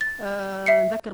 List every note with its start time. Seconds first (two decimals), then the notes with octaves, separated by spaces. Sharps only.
0.01 A6
0.66 E5 C7 C#7